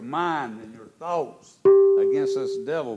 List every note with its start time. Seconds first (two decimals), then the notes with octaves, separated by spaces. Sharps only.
1.65 G4